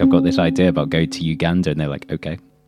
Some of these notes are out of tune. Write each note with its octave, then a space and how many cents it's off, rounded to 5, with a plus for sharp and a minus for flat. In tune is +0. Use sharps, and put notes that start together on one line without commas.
C4 +40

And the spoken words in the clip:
I've got this idea about going to Uganda, and they're like, okay.